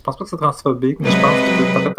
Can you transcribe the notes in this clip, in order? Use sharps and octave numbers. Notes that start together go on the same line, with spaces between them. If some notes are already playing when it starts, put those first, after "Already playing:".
C3 F#3 G#3 B4 D#5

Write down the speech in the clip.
pense pas que c'est transphobique, mais je pense qu'il peut peut-être